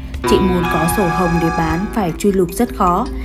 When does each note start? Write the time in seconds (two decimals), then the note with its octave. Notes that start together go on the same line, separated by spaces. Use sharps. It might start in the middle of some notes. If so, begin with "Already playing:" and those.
0.24 B2 F4 B5
0.63 F#5 G#5 D6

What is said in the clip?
Chị muốn có sổ hồng để bán phải truy lục rất khó,